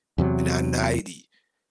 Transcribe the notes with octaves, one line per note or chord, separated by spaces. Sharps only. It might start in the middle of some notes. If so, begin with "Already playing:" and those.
E2 C3 F#3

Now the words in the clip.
Me not an ID.